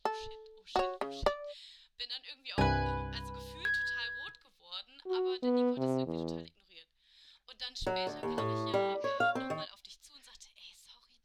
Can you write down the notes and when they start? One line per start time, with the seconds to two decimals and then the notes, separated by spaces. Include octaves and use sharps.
0.05 A4
0.76 F#4 C#5
1.01 C#3
1.26 D5
2.58 C2 G2 B4 G#5
3.65 G#6
5.06 F#4
5.43 B3
5.77 C3
6.06 E2
7.86 F#3
8.07 D2
8.23 D#2
8.38 A2
8.74 G3
9.04 C#5
9.20 F5
9.35 C4
9.50 D#3